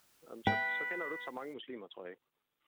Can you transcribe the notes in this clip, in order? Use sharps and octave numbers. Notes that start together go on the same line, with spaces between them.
B4 G5